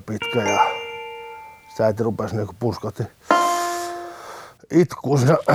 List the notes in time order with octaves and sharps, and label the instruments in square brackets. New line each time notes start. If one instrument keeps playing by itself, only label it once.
[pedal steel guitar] A#4
[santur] A5 [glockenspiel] C7 D7
[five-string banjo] F4